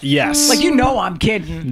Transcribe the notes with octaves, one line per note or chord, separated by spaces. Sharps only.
D4